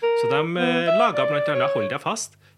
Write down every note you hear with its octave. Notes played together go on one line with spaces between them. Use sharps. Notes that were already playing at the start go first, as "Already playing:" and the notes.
A#4
B3
E5
D5
C#5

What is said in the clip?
Så de uh, laga bl.a., hold deg fast,